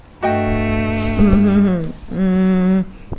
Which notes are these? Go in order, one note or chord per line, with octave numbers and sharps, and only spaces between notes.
G2 A3 F#4 D#5 G5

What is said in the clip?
Mhm. Hmm,